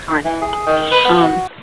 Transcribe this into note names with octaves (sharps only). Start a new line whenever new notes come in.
E3
G#4
D#3
B4
B3
F#4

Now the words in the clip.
Con. Um,